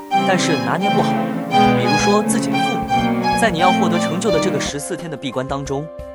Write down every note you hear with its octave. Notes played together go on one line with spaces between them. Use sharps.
C#3 E3 G3 C4 G5
G#5
C#3 E3 A3 C4 G5
B2 G#3 B3 G5
G#5
C#3 F3 A3
G5
B2 F#3 A#3 G5
G#5
A#2 F3 A3 C4 G5
D5
D#3 G3 A#3 D5